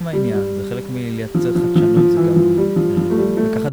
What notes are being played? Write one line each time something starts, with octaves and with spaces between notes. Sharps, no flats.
G3
G3
F3
F3
F3
F3
E3
F3
G3
F3
F3
A3
G3
A3